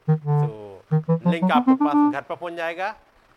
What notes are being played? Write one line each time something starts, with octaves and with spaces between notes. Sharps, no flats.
D#3
D3
D#3
E3
F3
F#3
B3
C4
D4
D4